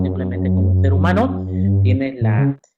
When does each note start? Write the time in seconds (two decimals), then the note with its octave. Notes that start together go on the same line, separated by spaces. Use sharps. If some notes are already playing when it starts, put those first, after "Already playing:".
Already playing: F#2
1.64 G2
2.21 A2
2.38 C#3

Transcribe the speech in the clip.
simplemente como ser humano, tiene la,